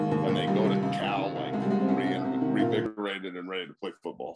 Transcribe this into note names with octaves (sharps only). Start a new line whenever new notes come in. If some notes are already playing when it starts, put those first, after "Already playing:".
Already playing: D#2 D#3 G#3
D#2
D#2
C#2 G3
C#2
C#2
C#2
D#3
C2
C2 G#3
G3
C2 G#3
C4
C2 C#4
C2
C3
D#3
A#2 F4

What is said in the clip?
and they go to Cal like re- revigorated and ready to play football.